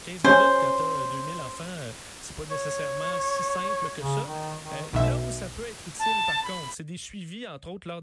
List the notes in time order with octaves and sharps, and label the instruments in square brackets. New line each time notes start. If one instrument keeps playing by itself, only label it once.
[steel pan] C#4 [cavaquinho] C5
[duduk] C#5
C#3
D#3
D#3
[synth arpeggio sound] B1 B2 E5
[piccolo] A5
B5